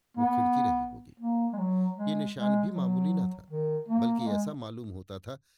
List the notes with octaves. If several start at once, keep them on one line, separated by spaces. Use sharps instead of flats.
B3
A#3
G#3
F#3
G#3
G#3
F#3
D#3
A#3
A#3
G#3